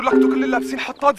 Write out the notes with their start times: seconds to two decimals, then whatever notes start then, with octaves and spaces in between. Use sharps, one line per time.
0.11 C4 G4 G#4